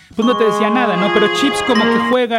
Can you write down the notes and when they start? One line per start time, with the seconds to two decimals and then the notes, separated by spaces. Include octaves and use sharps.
0.22 G#3 C#6
0.96 F3 G#4
1.31 A1 G#2
1.75 A#3 C6 A#6